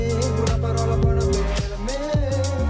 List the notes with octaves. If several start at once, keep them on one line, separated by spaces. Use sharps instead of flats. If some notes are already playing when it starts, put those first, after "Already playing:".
Already playing: E2 C3 F#3
A4
G4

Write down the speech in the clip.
Una parola buona per me.